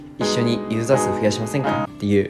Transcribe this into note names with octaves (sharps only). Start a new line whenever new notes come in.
B2 G#3 D#4 G#4
B2 G#3 D#4 G#4
C#3 G#3 D#4